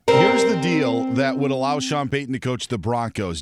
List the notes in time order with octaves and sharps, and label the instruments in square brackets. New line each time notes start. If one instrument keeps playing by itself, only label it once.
[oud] C4 A#4